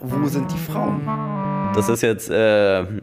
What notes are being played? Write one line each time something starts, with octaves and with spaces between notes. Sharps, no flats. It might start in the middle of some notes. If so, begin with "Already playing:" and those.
B2 G3
E3 F#3
F3
E3
D#3 G#3
D3
A3
A3
G#3
G3
D3
G#2